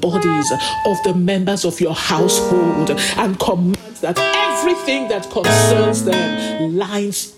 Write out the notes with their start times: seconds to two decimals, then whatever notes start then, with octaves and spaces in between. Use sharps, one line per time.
0.12 G#4
0.45 A5
2.17 G3 A#3 G#4 A#4
4.16 E4 G4
5.44 A2 A3 B3 D#4 G#4
6.12 D#4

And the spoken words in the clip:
bodies of the members of your household, and command that everything that concerns them lines